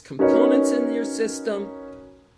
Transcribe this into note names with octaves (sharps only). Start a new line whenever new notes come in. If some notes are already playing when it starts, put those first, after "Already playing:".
C#4 D#4 F#4 A#4 B4 C#5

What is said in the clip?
components in your system?